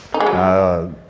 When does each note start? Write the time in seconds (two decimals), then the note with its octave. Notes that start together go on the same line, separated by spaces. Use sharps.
0.14 D#4
0.20 G#3
0.27 F#3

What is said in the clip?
uh,